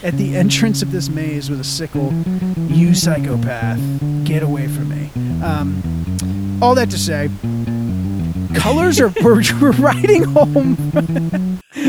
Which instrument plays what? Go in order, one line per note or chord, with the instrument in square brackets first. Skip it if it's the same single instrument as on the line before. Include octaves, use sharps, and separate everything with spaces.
[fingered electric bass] C#3
D3
E3
F#3
F#3
E3
E3
F#3
E3
C#3
A#2
A#2
C#3
D3
B2
E2
F#2
F#2
E2
F#2
F#2
G2
A#2
A#2
F#2
G2
E2
F#2
E2
E2
G2
A#2
A#2
B2
C#3
D3
E3
D3
E3
E3
F#3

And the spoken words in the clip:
at the entrance of this maze with a sickle? You psychopath! Get away from me!" Um, all that to say, colors are we're, we're riding home.